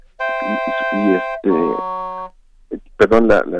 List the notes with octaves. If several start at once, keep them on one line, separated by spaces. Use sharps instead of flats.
C5 E5 G5
F#3 C#6